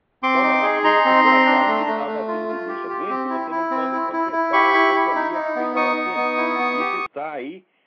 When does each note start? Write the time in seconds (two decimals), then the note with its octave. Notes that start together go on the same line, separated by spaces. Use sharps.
0.23 C4 C6 D6
0.43 D#4
0.63 G#4
0.84 D#4 A#5 C6
1.05 C4
1.25 C4
1.46 D4
1.67 A3
1.87 A3
2.07 A3
2.28 F4
2.49 F4
2.68 G4
2.89 G4
3.09 C4
3.30 E4
3.51 E4
3.71 C4
3.92 E4
4.13 E4
4.32 E4
4.53 G4 B5 C#6
4.74 E4
4.95 E4
5.15 D#4
5.35 D#4
5.56 B3
5.76 D#4 C#6 D#6
5.97 D#4
6.17 B3
6.38 E4
6.59 B3
6.79 G4